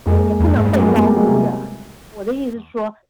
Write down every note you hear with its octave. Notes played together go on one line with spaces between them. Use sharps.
F2 G#3 A#3
E2
F2
G#2
G2
F#2 G3 A3
G#3 A#3
A3 B3
G#3 A#3
G3 A3
F#3 G#3
C3